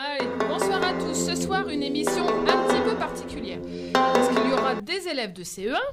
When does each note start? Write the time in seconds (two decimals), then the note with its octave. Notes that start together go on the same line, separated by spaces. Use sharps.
0.20 F2 B3
0.40 A3
0.62 G3
0.82 F3
1.45 E2
2.07 G3
2.28 A3
2.49 C4
2.70 F2 B3 D4
3.95 C4
4.15 B3
4.36 A3
4.57 A3